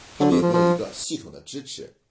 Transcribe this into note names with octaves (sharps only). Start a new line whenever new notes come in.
D3
F2
F3
F3